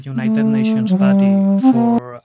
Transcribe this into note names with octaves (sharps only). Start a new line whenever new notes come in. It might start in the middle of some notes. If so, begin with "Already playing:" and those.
A#3
A3
F#3
G3
C4
A#3